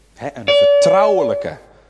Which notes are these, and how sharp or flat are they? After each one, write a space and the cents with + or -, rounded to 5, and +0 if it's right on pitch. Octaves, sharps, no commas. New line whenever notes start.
D5 -45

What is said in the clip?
een vertrouwelijke